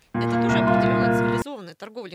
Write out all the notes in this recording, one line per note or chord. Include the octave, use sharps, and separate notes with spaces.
A#2
A#3
C2
F4
A#2
A#3